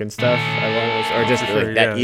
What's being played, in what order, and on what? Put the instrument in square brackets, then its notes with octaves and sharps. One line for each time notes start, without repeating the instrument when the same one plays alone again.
[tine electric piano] A#2 D#3 [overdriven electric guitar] A3 C#4
[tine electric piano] A#4
D#5 E5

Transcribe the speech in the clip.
and stuff. I want to, or Oh, just for like that yeah.